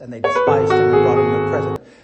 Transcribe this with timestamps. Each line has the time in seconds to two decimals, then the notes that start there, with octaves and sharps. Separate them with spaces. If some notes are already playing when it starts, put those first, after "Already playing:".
0.24 C#5
0.35 B4
0.47 G#1 A4
0.70 F#4
0.93 G#1 G#4
1.16 G#4